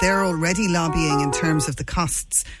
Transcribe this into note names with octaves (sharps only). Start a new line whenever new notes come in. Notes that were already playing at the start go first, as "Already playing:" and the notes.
Already playing: A#4
F#4
G#4
B4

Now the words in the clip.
They're already lobbying in terms of the costs